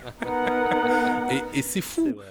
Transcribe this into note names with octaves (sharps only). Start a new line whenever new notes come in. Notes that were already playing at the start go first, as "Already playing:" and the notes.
B3 D#4 A#4 F#5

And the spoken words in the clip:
et, et c'est fou.